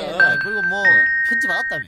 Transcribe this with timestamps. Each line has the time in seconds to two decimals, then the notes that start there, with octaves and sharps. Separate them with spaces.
0.20 G6
0.41 G6
0.64 G6
0.85 A#6
1.06 A#6
1.29 A#6
1.50 G6